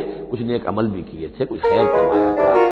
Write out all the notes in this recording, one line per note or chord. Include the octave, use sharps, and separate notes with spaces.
A#4
C#4 G#4 C#5
E2 G#3 F4 B4
G#2
C3 E3 D4
F4 F#4 A#4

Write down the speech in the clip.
कुछ नेक अमल भी किए थे, कुछ खैर कमाया था,